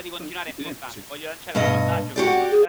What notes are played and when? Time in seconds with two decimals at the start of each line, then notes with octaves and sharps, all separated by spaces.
1.55 G2 B2 D#5
2.16 F#4 G4 D5
2.52 G#4